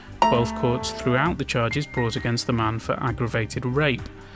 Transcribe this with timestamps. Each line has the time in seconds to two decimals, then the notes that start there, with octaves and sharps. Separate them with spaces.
0.22 A3 A#5
1.71 C7
1.97 A#6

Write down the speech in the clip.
Both courts threw out the charges brought against the man for aggravated rape.